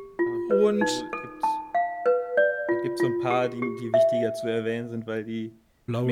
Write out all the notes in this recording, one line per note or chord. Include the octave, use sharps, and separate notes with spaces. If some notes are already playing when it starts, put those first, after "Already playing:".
Already playing: G4
F4
B4
D#4
A4
A5
F5
B4
D5
F4
F4
G4
G4
E5